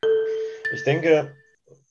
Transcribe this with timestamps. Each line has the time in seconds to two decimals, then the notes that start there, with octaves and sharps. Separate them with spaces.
0.03 A4
0.65 A6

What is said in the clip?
Ich denke,